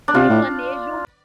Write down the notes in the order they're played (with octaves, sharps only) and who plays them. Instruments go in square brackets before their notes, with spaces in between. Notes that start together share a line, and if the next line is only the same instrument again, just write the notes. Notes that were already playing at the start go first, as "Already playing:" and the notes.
[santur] D4
[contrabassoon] C3 [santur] F4
[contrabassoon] A2